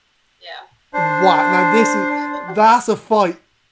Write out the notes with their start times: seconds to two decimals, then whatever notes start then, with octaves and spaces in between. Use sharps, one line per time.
0.94 D4 C5